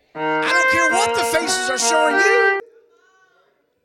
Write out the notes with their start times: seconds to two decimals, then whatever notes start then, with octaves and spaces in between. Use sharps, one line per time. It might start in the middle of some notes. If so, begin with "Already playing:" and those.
0.16 D#3
0.49 C5
0.93 A#3
1.44 F#4
1.82 A#3
2.12 G4